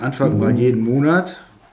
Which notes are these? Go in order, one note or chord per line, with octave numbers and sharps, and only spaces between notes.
D#3
G#2
G3
B2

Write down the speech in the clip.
Anfang mal jeden Monat,